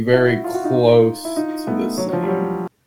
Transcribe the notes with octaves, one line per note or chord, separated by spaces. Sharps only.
E4 F#4
F4
F#4
D#4 F4
D#4 F4
E4
D#4 F4
A3 B3
F#3
F#3
F3
G3
F#3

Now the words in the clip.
very close to the same.